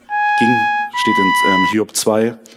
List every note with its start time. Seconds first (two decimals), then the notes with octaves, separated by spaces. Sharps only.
0.11 G#5
0.96 B5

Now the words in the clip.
ging, steht in ähm, Hiob 2,